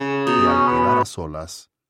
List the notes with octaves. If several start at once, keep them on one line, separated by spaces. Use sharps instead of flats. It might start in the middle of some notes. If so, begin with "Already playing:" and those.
Already playing: C#3
B2 D#4
C#4
B3
B3